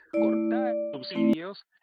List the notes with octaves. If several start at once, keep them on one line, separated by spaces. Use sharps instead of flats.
A3 E4 D5
A3 C4 E4